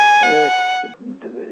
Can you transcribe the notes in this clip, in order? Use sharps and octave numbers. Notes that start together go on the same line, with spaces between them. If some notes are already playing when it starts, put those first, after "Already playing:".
Already playing: G#5
F#5